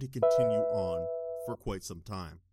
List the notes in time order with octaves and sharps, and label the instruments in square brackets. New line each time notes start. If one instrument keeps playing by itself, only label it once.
[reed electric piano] B4 E5